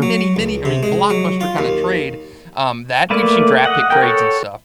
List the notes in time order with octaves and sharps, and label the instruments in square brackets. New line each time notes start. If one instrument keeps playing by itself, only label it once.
[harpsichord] F#3
C#2
C3
G#3
F#3
F4
D#2
[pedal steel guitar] A3 A#3 B4 D5
D#5 F#5
A#4 G5
A4 C#5